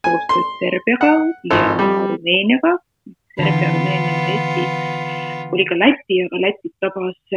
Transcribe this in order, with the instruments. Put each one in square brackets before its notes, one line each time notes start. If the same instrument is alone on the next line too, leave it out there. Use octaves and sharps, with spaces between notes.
[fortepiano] G#5
C6
F#5
G#1
G3
[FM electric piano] D3 E3 [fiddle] B3 F4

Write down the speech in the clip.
koostöös Serbiaga ja Rumeeniaga. Serbia, Rumeenia, Eesti oli ka Läti, aga Lätit tabas